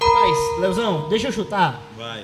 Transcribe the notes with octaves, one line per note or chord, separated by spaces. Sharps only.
A#4 A#5 B5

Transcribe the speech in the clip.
Rapaz, Leozão, deixa eu chutar. Vai.